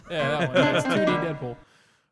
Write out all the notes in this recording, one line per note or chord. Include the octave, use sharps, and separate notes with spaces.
A#2 F3 A#3
C4
A#2 G#3 D4
C4
D#4
D3 G3 A#3 D4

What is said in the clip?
Yeah, that one. Yeah, it's 2D Deadpool.